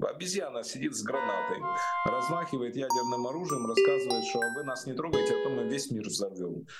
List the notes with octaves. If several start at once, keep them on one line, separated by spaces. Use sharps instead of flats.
A#3 B4 A#5
F5 C6
A#5
D6
G4
G5
G6
G#4 B4